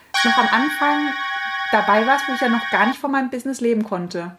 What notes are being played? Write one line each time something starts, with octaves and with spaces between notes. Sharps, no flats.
G5 C#6 F#6 G#6 A#6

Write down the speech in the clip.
noch am Anfang dabei warst, wo ich ja noch gar nicht von meinem Business leben konnte.